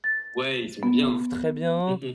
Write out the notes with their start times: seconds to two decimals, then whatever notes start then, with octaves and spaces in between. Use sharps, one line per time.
0.04 A6
0.83 B3